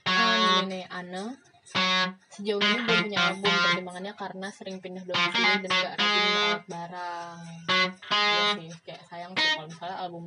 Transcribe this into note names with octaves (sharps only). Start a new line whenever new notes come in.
F#3
F#3
G#3
F3
F3
F3
F3
A#3
G#3
F#3
G#3
F#3
G#3
D#4